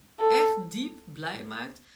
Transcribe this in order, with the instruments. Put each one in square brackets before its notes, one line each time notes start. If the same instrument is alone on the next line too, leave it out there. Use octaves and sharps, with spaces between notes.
[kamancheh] A4